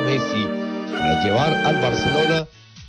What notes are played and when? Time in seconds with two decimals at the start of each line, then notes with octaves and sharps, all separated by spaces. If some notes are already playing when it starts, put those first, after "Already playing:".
Already playing: D#3 A3 C4 D#4 D5
0.39 G3 A#3 D#4
0.91 F#5
1.43 D#3 F#3 A3 G5
1.95 G5